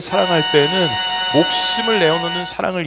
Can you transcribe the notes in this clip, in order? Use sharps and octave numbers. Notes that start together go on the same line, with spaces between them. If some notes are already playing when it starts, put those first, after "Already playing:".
F#5 A#5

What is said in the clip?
사랑할 때는 목숨을 내어놓는 사랑을